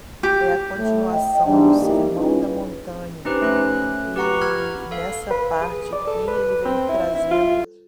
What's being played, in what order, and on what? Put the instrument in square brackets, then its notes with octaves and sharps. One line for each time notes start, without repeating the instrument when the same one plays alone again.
[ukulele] G4
[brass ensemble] A2
D#5 G5
G#2 E3 G3 B3 D4
A#3 D#4 E4 G4
C#4 D#4 F4 G#4 B4
[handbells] C#4 D#4 G4 B4 C5
A3 C#4 F#6
G4 B4 F#5 A#5 C#6
B5 F6 G#6
A4 F5
[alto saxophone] B4
G#4
D5
A4
B4
C4
E4
E4
F4